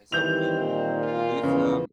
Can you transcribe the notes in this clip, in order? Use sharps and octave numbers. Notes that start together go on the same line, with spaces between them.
D#3 E3 G3 C4 G6 F7
A#2
F4
E2 C#3 F3 G#3 B3